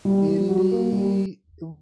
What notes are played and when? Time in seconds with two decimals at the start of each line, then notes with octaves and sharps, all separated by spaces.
0.05 G3
0.27 G3
0.48 F#4
0.71 A#3
0.92 G3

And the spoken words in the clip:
ele